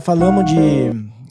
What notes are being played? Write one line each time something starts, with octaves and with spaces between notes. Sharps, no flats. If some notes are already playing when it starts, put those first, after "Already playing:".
B1 G3 D#4 F5 F#5 C#6
G#3 D#4 G4 A#4 C5 D5